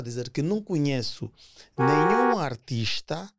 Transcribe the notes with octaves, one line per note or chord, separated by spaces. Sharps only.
F#4 G4 A#4 F#5 G#5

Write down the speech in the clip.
dizer que não conheço nenhum artista